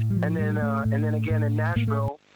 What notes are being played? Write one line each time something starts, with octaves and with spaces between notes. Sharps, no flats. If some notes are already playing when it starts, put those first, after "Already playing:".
Already playing: A2
G3
F3
A2 G3
A3
A2
A2
A2 A#3
A3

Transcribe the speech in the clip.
and then uh, and then again in Nashville